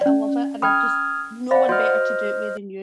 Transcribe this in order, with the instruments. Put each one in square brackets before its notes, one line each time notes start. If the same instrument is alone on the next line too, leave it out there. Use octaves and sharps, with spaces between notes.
[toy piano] C#4 D5
[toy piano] A4 G5 B5 [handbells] D#6 F6 G#6
[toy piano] C5 F5 B5 [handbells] D5 F#5
[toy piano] F#4 [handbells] C5 D#5 F6